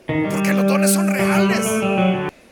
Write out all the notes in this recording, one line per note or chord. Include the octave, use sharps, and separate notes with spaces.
D#3
G3
G3
G3
A3
A3
G3
F#3
D3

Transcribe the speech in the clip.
porque los dones son reales.